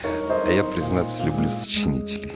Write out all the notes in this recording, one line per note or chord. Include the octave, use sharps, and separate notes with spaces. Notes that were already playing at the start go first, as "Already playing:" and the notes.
D#4 A#4 C#5
C5 D#5
D#4
A#2
A#2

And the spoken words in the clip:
а я, признаться, люблю сочинителей.